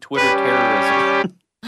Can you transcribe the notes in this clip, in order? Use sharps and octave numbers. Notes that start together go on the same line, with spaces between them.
G3 C#4 G4 B4
C#5